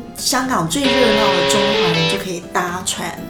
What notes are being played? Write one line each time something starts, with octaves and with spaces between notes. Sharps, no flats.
C#3 F#3 C4
D#3 G3 A4
G2 A4 D5